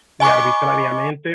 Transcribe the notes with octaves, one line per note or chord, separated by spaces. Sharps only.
D#5 G#5 B5 C#6 D6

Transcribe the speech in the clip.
y arbitrariamente.